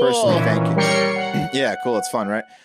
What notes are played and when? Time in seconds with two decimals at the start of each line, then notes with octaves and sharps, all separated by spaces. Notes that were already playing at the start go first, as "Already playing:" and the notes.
0.25 A#2 D#3 E3 C#4
0.76 G3 A#4 C#5 G5 C7 C#7
1.16 F#5